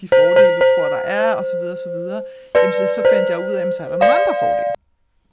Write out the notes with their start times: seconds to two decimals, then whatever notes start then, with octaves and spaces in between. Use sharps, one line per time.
0.12 C5
0.36 C5
0.61 C5
2.55 B4 D5
3.05 C5
4.01 D5 F5